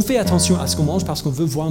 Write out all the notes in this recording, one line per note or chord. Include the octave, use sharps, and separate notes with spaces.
F2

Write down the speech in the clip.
fait attention à ce qu'on mange parce qu'on veut voir